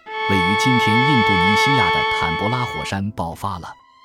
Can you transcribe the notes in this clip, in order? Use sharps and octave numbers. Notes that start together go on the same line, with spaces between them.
A4 C#6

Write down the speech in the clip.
位于今天印度尼西亚的坦博拉火山爆发了，